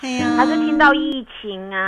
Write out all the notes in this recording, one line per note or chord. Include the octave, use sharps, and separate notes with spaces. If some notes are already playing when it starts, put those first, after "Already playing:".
D#4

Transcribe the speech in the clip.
哎呀，还是听到疫情啊？